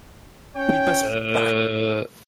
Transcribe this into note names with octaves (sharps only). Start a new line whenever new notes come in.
C#4 C#5 G5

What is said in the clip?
il passe. Euh,